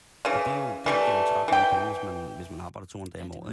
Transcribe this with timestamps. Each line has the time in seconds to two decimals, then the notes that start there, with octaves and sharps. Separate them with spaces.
0.25 C#3 E3
0.86 E3 G3 A3
1.48 E3 G5